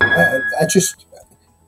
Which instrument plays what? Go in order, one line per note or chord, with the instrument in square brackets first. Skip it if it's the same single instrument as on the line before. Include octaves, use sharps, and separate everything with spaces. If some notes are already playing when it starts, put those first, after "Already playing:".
[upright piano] G#6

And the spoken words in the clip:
I just